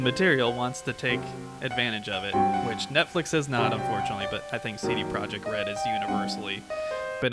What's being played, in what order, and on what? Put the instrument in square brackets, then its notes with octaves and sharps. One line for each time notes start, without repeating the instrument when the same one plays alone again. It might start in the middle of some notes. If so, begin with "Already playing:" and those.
Already playing: [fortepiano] D#3 A3 C4 [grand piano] C5
[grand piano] F#5
[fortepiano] C3 F#3 C4 G4 A#4
[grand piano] F#5
F#5
[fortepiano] G2 F#3 C4 F#4 [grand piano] G5
[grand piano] F#5
[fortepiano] C3 F#3 C4 [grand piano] D5
[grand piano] G5
F#5
D5
[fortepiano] F#2 D#3 F#3 A#3
[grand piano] D#5
G5
[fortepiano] G3 C4 D#4 [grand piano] F#5
[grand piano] D#5
C5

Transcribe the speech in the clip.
material wants to take advantage of it, which Netflix has not, unfortunately, but I think CD Projekt Red has universally been